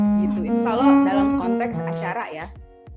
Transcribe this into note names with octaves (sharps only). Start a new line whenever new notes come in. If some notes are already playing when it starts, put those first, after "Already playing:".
Already playing: G#3
A#3
C#4
C#4
A#3
E3